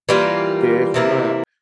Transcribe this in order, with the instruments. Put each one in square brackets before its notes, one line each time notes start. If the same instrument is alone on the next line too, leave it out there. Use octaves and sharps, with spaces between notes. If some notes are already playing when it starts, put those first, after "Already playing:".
[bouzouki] E3 G3 A#3 F4
C3 E3 A#3 E4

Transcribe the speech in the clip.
que es una